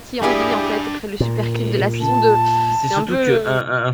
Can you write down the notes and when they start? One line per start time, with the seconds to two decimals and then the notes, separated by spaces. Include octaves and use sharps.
0.23 G3 D4 E4 G4 G#4 G#5 B5
1.20 A#2
2.01 A5